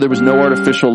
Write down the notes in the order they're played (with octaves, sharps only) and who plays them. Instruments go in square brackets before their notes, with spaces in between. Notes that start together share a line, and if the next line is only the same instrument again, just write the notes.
[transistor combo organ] G3 C#4 [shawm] F5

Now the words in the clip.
there was no artificial